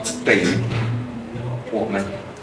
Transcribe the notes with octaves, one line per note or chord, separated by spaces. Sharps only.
B3
G#3
A#2
A#2
B3
A#3
B2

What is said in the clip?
对于我们